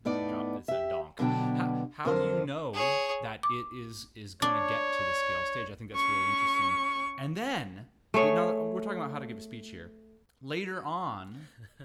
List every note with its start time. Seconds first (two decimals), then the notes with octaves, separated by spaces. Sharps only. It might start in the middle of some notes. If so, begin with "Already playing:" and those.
0.05 A2 B3 D#4 D5
0.68 G4 E5
1.19 B2 D3 F#3 B3 D4 G5
2.05 F2 D3 A#4 C5
2.74 G#4 C#5
3.43 D6
4.42 D4 C#5
5.94 C#4 C#6
8.14 A3 G#4 C#5